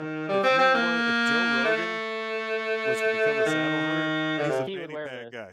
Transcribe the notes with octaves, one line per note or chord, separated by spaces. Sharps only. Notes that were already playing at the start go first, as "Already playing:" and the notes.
Already playing: D#3
G3
C4
C4
A#3
A3
D#3
D3
C3